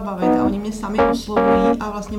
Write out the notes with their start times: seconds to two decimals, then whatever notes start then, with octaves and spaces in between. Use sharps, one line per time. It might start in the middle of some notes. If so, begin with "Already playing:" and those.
0.22 B3 D#4
0.98 A#3 C#4
1.37 A#3 C#4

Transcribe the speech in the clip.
bavit a oni mě sami oslovují a vlastně